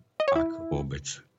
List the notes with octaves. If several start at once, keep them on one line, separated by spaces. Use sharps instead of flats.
D#5
C#5
E4